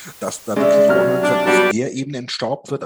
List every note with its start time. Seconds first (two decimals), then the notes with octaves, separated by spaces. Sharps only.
0.56 C#3 G#3 D5 E5
0.88 C3 F#3 F6
1.23 D4
1.46 F#3 G3 B3 D4 F#4